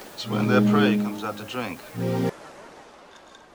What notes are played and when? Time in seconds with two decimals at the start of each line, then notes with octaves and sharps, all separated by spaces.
0.22 A#2 G#3 D#4
1.93 A#2 F3 C4 G4 A#4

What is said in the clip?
It's when their prey comes out to drink.